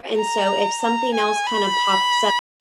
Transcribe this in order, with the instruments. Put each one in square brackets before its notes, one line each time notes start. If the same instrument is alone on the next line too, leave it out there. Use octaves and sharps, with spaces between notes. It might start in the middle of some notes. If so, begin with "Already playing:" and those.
[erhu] A#5
A#5
G#5
B5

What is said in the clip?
And so if something else kind of pops up